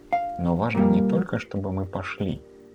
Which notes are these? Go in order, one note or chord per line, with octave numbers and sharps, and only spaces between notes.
F5
A#2 G3 A#3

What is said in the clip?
но важно не только, чтобы мы пошли,